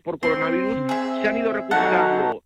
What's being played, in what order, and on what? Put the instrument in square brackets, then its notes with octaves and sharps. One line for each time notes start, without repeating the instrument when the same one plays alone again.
[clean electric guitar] C4 [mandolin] C6
[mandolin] G#4 E5
[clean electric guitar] F#3 D#4 A4 [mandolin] F#5